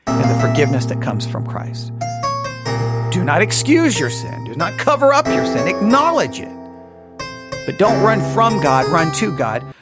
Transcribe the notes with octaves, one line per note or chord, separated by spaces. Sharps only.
C2 A#2 E5
F5
E5
F5
F5
C#5
C5
C2 A#2 A#4
A#4
C5
F2 C3 E3 E5
C#5
A#4
C5
C5
C#2 C3 E3
A#4
A#4
G#4
G4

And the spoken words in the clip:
in the forgiveness that comes from Christ. Do not excuse your sin. Do not cover up your sin. Acknowledge it. But don't run from God, run to God,